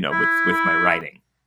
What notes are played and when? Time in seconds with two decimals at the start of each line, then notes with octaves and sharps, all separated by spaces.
0.11 E4
0.52 E4